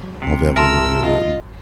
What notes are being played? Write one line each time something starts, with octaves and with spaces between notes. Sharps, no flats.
C3
A#4 E5 A5 C6 E6
F4 D#5